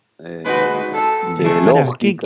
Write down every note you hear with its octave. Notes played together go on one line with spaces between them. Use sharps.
G#3 D#4 F#4 B4
A4
D#3 A3 E4 G#4